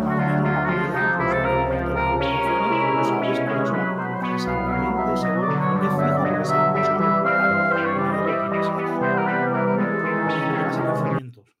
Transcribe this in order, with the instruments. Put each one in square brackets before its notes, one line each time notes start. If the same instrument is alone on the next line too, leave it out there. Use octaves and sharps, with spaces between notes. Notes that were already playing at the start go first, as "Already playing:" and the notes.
Already playing: [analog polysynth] D2 D3 F#3 A3
[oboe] F#4
[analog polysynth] F#3 [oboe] F4
[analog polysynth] D3 [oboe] F4
[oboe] F#4
[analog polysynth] F3 [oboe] F4
[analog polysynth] C3 [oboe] D#4
[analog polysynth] C#2 [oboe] E4
[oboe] A4
[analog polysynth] C#2 [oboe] A#4
[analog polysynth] F3
[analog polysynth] C3 [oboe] A#4
[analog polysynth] C#4 [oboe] A#4
[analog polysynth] G#3
E4
B2
C#4
G#3
[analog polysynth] F#3 [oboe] B4
[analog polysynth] B2 [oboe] C5
[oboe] B4
C5
[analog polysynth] B3 [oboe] C#5
[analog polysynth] C2 [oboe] F5
[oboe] E5
[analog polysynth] F#3 [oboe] F5
[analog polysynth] B2 [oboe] E5
[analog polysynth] F#3 [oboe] D#5
[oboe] D5
[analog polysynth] D3
[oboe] C#5
[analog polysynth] G2
[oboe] D5
[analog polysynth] G2 [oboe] E5
[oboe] D5
[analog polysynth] F#3 [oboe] D#5
[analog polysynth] D3 [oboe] E5
[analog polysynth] G3 [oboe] E5
[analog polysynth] E3 [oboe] E5
[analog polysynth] C4 [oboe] F5
[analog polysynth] G2
[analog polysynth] G3 [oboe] C5
[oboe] C#5
[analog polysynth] E3 [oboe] D5
[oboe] D#5
[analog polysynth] G3 [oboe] E5
[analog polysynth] E3 [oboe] D#5
[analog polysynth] B3
[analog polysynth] C3 [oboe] C5
[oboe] A#4
[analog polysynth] G3 [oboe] B4
[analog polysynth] E3 [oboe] A#4
[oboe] A#4
[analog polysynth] G#3 [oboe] A4
[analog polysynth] D#3
C#4
C3
G#3
D#3